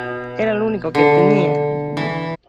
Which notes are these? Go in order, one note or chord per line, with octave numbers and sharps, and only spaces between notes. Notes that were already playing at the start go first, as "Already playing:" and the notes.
Already playing: B2
D3
E3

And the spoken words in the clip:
era lo único que tenía.